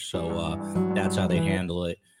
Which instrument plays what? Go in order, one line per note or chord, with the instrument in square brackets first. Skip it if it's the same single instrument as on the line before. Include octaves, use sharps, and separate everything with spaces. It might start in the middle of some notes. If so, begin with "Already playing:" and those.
[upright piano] E3 [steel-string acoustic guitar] G3
[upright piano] G2
E3
G2
[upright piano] G2 [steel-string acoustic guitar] F#3
[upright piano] G2
G2
G2
[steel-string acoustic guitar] F#3
[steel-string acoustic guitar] E3 [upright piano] B4